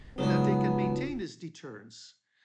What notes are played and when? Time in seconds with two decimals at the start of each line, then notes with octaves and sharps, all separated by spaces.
0.18 G#2 C#3 F#3 B3 D4 D#4 F4 F#4